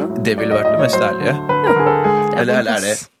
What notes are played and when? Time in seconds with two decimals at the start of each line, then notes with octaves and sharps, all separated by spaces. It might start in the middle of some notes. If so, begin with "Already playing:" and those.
Already playing: G#2 F#3
0.10 A2
0.38 F#3 D5
0.51 D#5
0.65 A2 D#5
0.79 C#5
0.93 F#3 C5
1.20 D3
1.49 D3 B4
1.67 A#4
1.76 D3 G#4
1.86 A4
2.04 G#3 G#4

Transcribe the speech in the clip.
da? Det ville vært det mest ærlige. Ja. Det er eller er det.